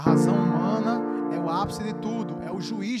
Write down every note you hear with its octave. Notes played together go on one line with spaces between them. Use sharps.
D3 F3 A#3 D4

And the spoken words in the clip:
razão humana é o ápice de tudo, é o juiz